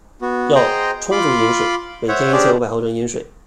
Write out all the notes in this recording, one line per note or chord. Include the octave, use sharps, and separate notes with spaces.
B3 F#4
G#4 C5 D#5 G5 A#5 C6
F4 B5 C6 D6
C5 C#5 E5 F#5
C#4 D4 G4 G#4 C5 D5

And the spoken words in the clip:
要充足饮水，每天一千五百毫升饮水，